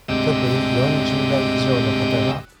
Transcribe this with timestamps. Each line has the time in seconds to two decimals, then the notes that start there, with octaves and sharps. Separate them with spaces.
0.08 D2 G#2 C3 G4 D#5 E6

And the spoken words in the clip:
特に40代以上の方が